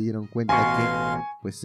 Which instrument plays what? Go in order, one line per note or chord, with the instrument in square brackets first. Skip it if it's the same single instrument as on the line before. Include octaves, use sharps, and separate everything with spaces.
[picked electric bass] A1 B2 [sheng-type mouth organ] F5 C6 [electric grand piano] G#5 C#6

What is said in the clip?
dieron cuenta que pues